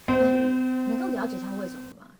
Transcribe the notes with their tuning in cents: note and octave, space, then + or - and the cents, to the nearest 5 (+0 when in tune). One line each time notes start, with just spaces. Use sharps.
C4 -40 C5 -15